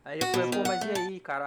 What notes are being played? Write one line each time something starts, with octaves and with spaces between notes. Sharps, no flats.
F#4
B2
D#3
F#5
A3
A5